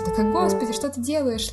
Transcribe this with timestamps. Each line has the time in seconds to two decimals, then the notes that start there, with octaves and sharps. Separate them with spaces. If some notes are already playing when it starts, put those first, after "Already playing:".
Already playing: A4
0.39 G3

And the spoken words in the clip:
И такая, господи, что ты делаешь?